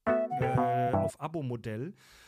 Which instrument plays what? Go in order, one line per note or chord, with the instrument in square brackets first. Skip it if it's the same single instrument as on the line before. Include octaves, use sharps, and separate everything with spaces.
[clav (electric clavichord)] A3 B3 F#4 [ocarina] E5
[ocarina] F#5
[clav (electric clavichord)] A4 B4 C#5 [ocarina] G5
[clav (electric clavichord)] B2 [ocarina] F5
[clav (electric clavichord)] G2 E3 [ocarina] E5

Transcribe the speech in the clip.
äh, auf Abo-Modell.